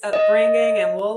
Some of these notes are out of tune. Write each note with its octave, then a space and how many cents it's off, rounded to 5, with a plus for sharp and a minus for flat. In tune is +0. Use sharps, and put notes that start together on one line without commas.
D#5 +10